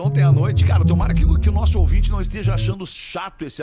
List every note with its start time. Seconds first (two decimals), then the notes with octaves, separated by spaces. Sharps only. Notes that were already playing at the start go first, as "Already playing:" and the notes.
0.04 C#3
0.31 A2
0.56 F2
0.84 E3
1.01 F#1
1.22 D2
1.45 D#2
1.76 E1
2.44 A2